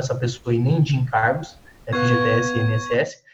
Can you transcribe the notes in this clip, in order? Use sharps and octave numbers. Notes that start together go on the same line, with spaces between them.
B3 B4 F5 C#6 G#6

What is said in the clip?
essa pessoa e nem de encargos, FGTS e INSS,